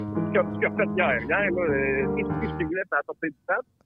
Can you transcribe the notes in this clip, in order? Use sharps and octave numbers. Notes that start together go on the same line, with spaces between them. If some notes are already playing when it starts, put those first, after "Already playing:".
Already playing: G#2
E3 G#3
G#2
E3 G#3
D2
D3 G3 A#3
D2
D3 G3 A#3
D#2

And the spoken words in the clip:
Ce qu'il a, fait hier. Hier, là, euh, tout, ce qu'il voulait, la sortie du stade.